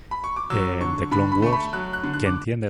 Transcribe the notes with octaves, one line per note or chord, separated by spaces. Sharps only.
B5
C#6
D6
F#3 E6
D3 C#6
D3 B5
B5
A3 C#6
B5
F#3 F#6
F#6
D3
F#6
D6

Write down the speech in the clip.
en The Clone Wars, que entiende